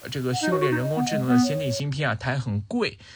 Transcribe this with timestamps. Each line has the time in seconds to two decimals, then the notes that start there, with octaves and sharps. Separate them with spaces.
0.33 F#5
0.42 D#4 D#5
0.51 F#4 C#5
0.61 F#4
0.71 D#4
0.82 D#5
0.95 B3 F#5
1.08 G#3 D#5
1.28 B3
1.43 C#5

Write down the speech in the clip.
这个训练人工智能的先进芯片啊，它还很贵，